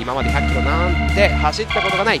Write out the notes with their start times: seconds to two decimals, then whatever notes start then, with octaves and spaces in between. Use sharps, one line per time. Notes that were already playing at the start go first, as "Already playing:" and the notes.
0.21 D2 F5
1.70 F5 G5 C#6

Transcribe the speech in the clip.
今まで100キロなんて走ったことがない。